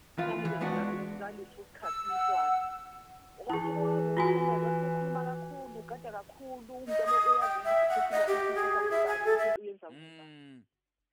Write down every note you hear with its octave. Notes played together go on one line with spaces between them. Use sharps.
E3 F4
E3
G#3 B3 D4 F#4
E6
F#5
E3 E4 G#4
F4 F#4 G#5
D#5
D#6
G5
E5
F#5
D#5
G4
G#4
E5
G#5
A4
E5